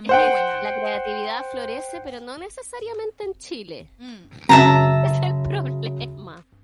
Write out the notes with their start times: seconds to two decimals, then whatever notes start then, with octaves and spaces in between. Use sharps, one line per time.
0.09 C5 F#5 G5
4.49 F#2 C#3 E5 A5 A#5